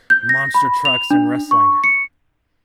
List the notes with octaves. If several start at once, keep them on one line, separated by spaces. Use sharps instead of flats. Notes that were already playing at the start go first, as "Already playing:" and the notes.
G6
A#6
B5
F7
D4
C#6
C#7